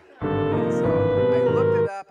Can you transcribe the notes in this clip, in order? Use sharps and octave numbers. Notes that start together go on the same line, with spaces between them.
G#1 G2 D3 G3 A4
C3 F3 A#3 D#4 A#4
G#1 G2 E3 B4
B2 G3 C4
G#2 D#3 F#3 A#4